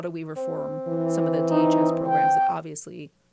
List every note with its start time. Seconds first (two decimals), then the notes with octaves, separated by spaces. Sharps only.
0.36 C4
0.88 E3
1.50 D#4
2.08 G5